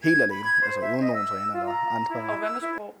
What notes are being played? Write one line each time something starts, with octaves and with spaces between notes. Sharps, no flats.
G#6
B5
G#6
C5
E5
D#5
E6
F4
A#5
E4
E6
E4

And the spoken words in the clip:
helt alene, altså uden nogen træner eller andre. Og hvad med sprog?